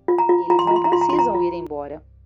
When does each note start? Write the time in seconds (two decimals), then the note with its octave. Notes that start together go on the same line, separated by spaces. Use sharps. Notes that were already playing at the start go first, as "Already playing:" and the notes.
0.08 F4
0.18 A#5
0.29 F4
0.50 F4 A#5
0.59 C6
0.67 A#5
0.71 F4
0.76 C6
0.84 A#5
0.92 F4 C6
1.01 A#5
1.09 F4 C6
1.19 A#5
1.35 F4